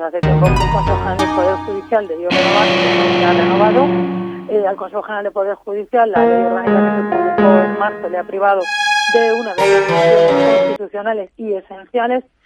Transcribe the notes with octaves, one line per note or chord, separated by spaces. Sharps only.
D2 D#3
G1 B2 D#7
A#5 B5
F#2
D#4 G#5 D6
F#3 C#4 F4 F#4 C#5 D5
A#3
G#3
F4
G#3
G#5
G3 A#4
E3
F#2